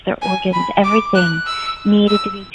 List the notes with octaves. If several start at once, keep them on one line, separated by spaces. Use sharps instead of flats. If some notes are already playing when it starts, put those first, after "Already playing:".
G#5
B5
D6
F#6
E6
E6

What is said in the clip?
their organs, everything needed to be